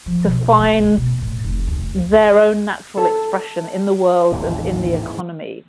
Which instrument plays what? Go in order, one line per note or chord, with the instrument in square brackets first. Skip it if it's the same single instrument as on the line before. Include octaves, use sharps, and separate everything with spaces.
[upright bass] F3
B2
A#3
D2
B2
A2
F1
D2
[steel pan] A4
[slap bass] A1 D#2 G#2 E3
G#2 E3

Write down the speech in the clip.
to find their own natural expression in the world and in the economy.